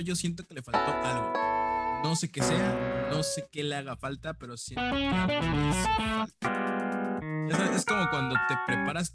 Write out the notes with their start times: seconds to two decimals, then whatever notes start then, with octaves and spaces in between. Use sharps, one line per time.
0.74 B3 C#4 E4 F#4 A4
1.35 A4 C#5
2.40 C2 B2 C#5
4.77 B3
4.92 C#4
5.12 F#3
5.29 D4
5.41 E3
5.53 D3
5.72 F#3
5.85 A4
5.99 A3
6.45 G3 G#3 B3 F4 G4
7.22 D#3
7.54 F#3 A3 B3 C4 D4
7.88 A#4 F#5 D6
8.35 F#4 A5 F6
8.68 G3 C#4 G#5